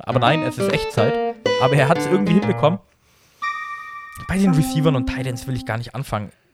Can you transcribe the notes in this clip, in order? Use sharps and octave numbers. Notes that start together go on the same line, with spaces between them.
B2
D#4
G3
A4
A#3
B4
A4
D3
G#3
A#2
D6 D#6 A#6 D7
C4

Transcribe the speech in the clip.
Aber nein, es ist Echtzeit. Aber er hat es irgendwie hinbekommen. Bei den Receivern und Titans will ich gar nicht anfangen.